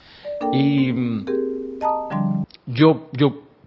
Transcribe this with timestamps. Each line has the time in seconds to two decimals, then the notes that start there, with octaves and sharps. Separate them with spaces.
0.25 D5
0.41 A#3 D4 A4 A#4 G5
0.78 C4
1.27 C4 G4 G#4 A#4
1.81 D#5 A5 A#5 D#6
2.10 D3 F3 G3 D4 C6